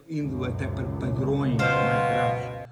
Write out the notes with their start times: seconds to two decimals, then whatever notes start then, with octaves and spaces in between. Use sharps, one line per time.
0.21 C#2 F#2
1.59 B2 C5 F5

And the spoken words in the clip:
indo até para padrões mais graves,